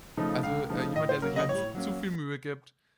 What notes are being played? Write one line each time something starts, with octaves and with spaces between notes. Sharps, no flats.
C#3 F3 A3 D#4
C#2 F5
C#3 F3 A3 D#4
A2 D#5
C5
F#3 A#3 C#4 A#4
D#5
A2 C#5
F#3 A#3 C#4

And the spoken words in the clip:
Also äh, jemand, der sich halt zu viel Mühe gibt.